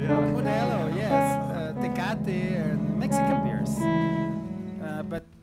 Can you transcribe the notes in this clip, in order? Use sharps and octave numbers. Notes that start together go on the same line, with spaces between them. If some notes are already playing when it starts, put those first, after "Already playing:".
Already playing: E2 C#3 G#3
D3 D4
C#4
C#4
D2 C#3 E3 G#3 B3
C#4
E3 E4
G#2 F#3